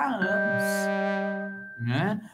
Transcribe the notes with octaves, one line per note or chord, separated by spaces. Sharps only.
G3 D#5 G6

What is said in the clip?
anos. Né?